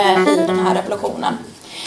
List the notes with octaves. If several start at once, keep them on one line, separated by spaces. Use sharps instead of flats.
F#4
F#3
D4
E4
F#3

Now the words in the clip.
i den här revolutionen.